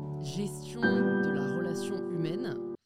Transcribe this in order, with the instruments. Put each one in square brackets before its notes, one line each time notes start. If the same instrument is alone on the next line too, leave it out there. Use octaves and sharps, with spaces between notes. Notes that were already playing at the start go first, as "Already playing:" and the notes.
Already playing: [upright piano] D2 D3 F#3
A#2 G3 B3 G6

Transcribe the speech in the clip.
gestion de la relation humaine